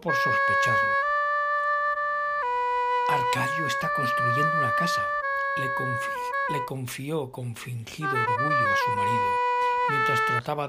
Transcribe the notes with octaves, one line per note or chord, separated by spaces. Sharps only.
C#5
D5
D5
B4
C#5
D5
C#5
B4
C#5
B4
G4
A4
B4
D5
D5
C#5
B4
B4
A4